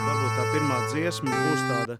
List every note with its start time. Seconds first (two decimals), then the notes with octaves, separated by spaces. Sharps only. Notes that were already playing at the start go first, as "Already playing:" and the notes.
Already playing: A2 A4
1.26 A4
1.32 C3 G4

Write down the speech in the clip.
varbūt tā pirmā dziesma būs tāda